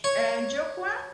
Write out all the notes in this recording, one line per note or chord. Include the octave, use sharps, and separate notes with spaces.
C#5 C#6